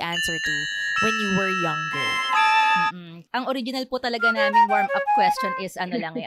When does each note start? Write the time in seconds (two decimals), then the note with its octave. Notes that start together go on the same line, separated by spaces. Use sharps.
0.12 A6 F7 F#7
0.44 G#6 A#6
0.96 E6 E7
1.93 C6
2.35 A5 D#6 G#6 D7
4.20 F6
4.36 C#5
4.53 A#5
4.69 G5
4.88 C#5
5.06 G#5
5.36 C5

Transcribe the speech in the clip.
answer to when you were younger? Mm-mm. Ang original po talaga naming warm-up question is ano lang eh.